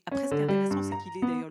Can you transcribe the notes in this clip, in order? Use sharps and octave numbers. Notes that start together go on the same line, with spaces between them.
C#4
D3
G3
G2
A#5
B3